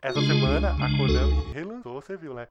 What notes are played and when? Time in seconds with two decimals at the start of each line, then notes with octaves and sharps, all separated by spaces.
0.09 F#4
0.15 C#3 G#3 D4 F4 G#4
0.46 C#2
0.78 C#3 G#3 D4
1.08 C#2 F#4 A4